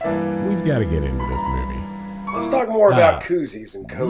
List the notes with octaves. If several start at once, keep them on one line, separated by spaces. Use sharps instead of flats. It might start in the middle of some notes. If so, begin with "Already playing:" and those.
E5
G2 E3 A#3 D4 D5
B5
A#5
B5
C#6
A#2 A#3 E4 D6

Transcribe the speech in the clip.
We've got to get into this movie. Let's talk more about Uh, koozies and cozies.